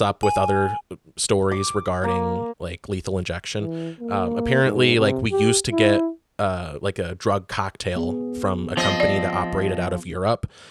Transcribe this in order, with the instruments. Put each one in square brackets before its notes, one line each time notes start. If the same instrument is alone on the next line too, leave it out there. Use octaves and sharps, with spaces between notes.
[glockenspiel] G#5
[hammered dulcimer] D6
A#3
[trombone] E3
A#3
G#2
C3
G4
E4
[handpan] B3 G#4
[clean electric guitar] F3 [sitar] C4 D#5
[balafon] D5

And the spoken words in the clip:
up with other stories regarding like lethal injection. Um, apparently like we used to get uh, like a drug cocktail from a company that operated out of europe